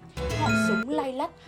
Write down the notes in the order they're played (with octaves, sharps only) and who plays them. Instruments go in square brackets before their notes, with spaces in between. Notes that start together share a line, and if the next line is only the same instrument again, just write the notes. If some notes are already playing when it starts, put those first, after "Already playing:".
[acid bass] C#2 [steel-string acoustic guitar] E3 F#4
[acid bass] A2 [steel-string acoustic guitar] G#4 A4 E5
[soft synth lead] A3 [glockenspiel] F6 D#7
[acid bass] F3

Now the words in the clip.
Họ sống lay lắt